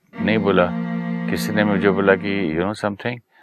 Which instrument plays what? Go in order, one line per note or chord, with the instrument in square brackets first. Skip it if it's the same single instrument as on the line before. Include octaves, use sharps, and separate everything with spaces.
[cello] F3 A#3